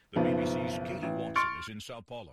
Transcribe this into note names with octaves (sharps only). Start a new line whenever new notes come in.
F#1 B1 F3 B3
A1
C6 C#6 F6 A6 C#7 D7